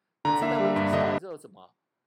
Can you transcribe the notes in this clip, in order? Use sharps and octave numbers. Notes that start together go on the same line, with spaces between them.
D3 A#5
A#3 E5
G3
G2 E5
D3 D#5